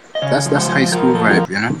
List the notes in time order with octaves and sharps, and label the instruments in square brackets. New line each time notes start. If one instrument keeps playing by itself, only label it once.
[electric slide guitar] D#5
C#3 C#5
F3
C5
F3
F3 A#4
F3 A4
A#4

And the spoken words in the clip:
that's that's high school vibe, you know.